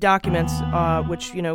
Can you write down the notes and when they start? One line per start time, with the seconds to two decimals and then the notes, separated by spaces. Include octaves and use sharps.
0.24 D#2 B3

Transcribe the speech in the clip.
documents, uh, which you know